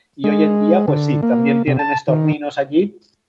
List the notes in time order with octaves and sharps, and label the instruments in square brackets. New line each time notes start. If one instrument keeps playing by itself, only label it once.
[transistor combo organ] G#3
D3
A#3
C3
A5
D#3